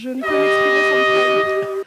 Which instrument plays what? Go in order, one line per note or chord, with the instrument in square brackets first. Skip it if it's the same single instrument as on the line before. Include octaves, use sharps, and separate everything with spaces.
[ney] G4 [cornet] D#5